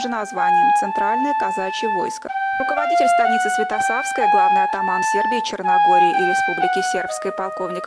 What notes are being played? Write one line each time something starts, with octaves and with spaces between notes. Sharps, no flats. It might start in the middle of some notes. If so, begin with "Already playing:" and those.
Already playing: G5
G#5
A5
G5
F5
F#5
G5
G#5
A5
G#5
G5
F#5
D#5